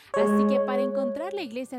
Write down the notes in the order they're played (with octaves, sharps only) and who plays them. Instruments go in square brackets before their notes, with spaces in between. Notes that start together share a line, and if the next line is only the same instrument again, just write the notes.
[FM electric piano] G#3 C#5